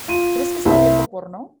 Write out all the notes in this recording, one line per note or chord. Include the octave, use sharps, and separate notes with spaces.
F4 D#7
C2 E5